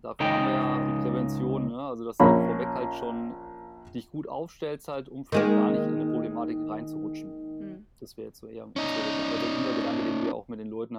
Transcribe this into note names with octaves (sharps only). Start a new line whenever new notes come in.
C#2 G#3 D#4 G5
A#1 A#3 C#4 B5
D#3 G#3 A#3
C#4 D#4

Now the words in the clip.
Dafür haben wir ja die Prävention, ne? also dass du halt vorweg halt schon dich gut aufstellst halt, um vielleicht gar nicht in eine Problematik reinzurutschen. Mhm. Das wäre jetzt so eher unsere, also unser Gedanke, den wir auch mit den Leuten